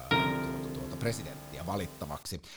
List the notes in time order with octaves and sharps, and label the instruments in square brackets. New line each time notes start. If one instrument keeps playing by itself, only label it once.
[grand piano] C2 D3 F3 [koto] A#4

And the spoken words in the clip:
tuota, tuota presidenttiä valittavaksi.